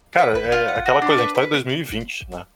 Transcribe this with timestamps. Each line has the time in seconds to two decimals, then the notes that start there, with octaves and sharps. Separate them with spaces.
0.19 B4
0.35 B4
0.52 F4
0.68 F#5
0.86 F#4
1.02 D4
1.18 B4
1.35 B4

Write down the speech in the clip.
Cara, é aquela coisa, a gente tá em 2020, né?